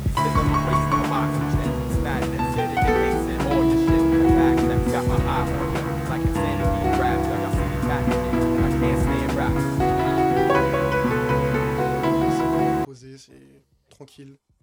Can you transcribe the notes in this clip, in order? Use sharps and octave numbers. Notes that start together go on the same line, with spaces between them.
D2 B5
C#6
D3
C#6
D2
C#6
D3 C#6
D3
D3
B2
E2
E2
B2 A5
G5
E2
F#5
B2 A4
G4
E3
C#3
E4
E3
E3 E4
E2
F#4
E2
B2
B2
C#2
C#2
C#2
C#2
E3
G2
G2
E3 F#4
E3
G2
C#2
B2
B2
B2 E4
C#2
B2
C#3
E2
C#3
E2 F#4
E4
C#3
F#4
E2
G4
C#5
C#2 B4
C#5
C#2
B4
B2
A4
C#2 B4
B2 A4
C#2 F#4
D2 E4
F#4
E3
E4
D2
F#4